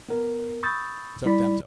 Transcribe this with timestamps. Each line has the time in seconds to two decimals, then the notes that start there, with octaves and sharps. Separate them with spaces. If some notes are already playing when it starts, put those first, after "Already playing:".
0.09 B3 A#4
0.63 B5 C#6 D#6 E6 G6 A6
1.25 G3 E4 D5 B5 B6